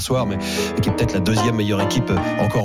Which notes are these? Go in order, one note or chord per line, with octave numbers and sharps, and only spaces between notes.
E2 G3
G#4 A4 C#5
D4 D#4
F4 F#4 C5
F3 G3 C#4 F4 A4 D5
A#2 D#3 A3 D4 D#5 G5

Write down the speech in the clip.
soir, mais qui est peut-être la deuxième meilleure équipe euh, encore